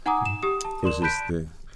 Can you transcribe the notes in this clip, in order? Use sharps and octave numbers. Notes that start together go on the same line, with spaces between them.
D#4 F#5 G#5 A#5 D6 D#6
E7
G4 D#6
A5
A#4 D5 C6 E7
A5 B5 F#6 G6 B6 D7